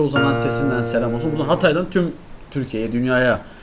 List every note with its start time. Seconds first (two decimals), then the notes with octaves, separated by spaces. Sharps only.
0.16 A#2 F6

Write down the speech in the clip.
uzanan sesinden selam olsun. Buradan Hatay'dan tüm Türkiye'ye, dünyaya